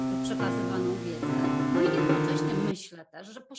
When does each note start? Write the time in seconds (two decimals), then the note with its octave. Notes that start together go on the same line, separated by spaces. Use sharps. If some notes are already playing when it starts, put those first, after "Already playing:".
Already playing: C3
0.40 A#2
1.22 D3
1.29 C3
1.44 D3
1.59 D3
1.74 F3
1.86 D#3
1.97 D3
2.09 D#3